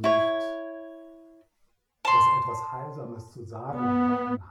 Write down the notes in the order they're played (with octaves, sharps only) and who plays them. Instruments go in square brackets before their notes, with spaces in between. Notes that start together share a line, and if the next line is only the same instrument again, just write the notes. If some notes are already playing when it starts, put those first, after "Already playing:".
[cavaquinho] E4 C#5
[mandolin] A5 C6
[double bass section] B3